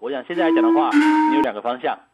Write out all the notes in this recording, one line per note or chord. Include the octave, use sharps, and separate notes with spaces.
E4
D4
D#4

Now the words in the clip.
我想现在来讲的话，你有两个方向。